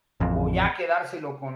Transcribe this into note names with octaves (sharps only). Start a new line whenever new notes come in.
A1 F2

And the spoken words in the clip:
o ya quedárselo